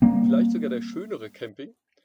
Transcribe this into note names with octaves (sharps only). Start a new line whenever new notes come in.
G3 A#3 C4